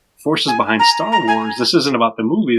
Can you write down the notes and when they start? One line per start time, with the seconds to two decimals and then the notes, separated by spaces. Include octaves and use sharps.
0.48 G#5
0.80 A#5
1.12 A#5
1.28 G#5